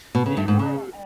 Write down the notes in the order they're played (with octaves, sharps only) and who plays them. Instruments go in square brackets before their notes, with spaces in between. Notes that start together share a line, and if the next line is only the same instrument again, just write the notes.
[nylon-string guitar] B2
C#3
G2
G#2
C#3